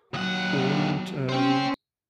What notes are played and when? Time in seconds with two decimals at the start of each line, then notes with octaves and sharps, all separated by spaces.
0.14 D#2 F#3 F#5
1.29 C#4 C5 G5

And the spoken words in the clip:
Und ähm,